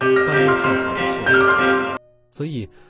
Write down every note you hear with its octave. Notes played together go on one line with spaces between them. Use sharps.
C3 D6 G6
F6 A#6
F3 C4 G4 D6 G6
C6 F6
C3 C6 F6
F3 C4 G4
C3 G6
F6
D6
C6 F6
F3 C4 G4